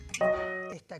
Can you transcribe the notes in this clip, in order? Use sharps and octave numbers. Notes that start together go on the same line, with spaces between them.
F#3 D#5